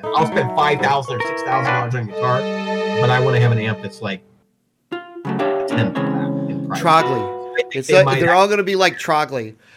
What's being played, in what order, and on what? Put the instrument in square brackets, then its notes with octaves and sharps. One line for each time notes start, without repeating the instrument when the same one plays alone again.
[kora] D#4 E4 [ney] A4
[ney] A3 [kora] A4 F#5 G5
[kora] F#3 [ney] G#3
[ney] E5
[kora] F#3
[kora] A#2 D3 G3 [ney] C5
[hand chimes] B4 C#6
[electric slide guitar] E4 A#4
[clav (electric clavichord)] C#4 [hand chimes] F5 B6
[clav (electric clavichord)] C#4 D4 B4 [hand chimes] F#5 G5 C6
[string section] G3 A4 D#5
[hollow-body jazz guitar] F4
C#3 F#3 A3
D4 G4 C#5 E5 F5
A2 A#3 C#4 D4
C#3 E3 G#3 C4 C#4 C#5
F4 F#4 B4